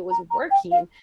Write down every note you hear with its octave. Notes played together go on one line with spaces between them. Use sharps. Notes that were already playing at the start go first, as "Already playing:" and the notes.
A#5
A#5
G5
F5